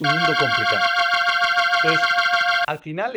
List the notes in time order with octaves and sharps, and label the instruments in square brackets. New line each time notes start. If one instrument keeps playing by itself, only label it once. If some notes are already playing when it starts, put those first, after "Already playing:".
[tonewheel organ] F5 C#6 F6 G6